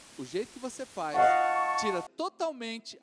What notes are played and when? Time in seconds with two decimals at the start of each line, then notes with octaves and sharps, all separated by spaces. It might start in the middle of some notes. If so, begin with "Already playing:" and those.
1.14 D#5 F5 F#5 A5 C#6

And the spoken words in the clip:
o jeito que você faz, tira totalmente